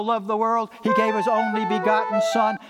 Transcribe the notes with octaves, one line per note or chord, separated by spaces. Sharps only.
C5
A5
F#5
A4
F#4
B4
A4
E5
G5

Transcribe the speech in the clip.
loved the world, he gave his only begotten Son,